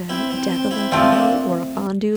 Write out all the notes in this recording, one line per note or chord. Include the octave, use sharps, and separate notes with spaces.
C4 E4
C4
C4
C4 E4
F3 A3 C4 D4 F4
A#3 D4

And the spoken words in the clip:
a développé or a fondue